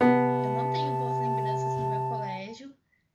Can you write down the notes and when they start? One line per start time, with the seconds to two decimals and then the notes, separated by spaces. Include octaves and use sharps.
0.01 C3 B3 A5